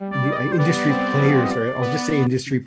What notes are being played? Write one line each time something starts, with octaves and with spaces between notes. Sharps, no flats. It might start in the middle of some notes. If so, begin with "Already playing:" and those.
Already playing: G3
D5
D#5
D5
C5
B3 D5
B3
C4
F3
D#5
D5
B3
B3